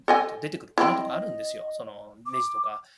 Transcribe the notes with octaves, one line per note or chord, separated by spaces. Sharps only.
A4 D#5 G#5
C4 E4 D#5
D6